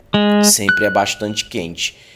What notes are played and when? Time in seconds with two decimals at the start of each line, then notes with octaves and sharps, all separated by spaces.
0.14 G#3
0.69 F#6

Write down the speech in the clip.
sempre é bastante quente.